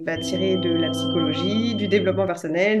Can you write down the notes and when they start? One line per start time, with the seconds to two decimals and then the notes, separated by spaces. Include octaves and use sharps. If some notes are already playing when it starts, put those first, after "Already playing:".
0.16 G#2 E3 C4 G7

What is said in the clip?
bah, tirer de la psychologie, du développement personnel,